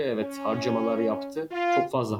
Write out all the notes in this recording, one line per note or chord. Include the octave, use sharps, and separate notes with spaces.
C#4
F4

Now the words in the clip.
evet harcamalar yaptı. Çok fazla